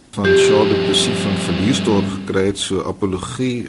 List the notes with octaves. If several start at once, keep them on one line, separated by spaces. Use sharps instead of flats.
G2 F3 G4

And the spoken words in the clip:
van Charles Du Plessis van Verliersdorp gekry het, so apologie,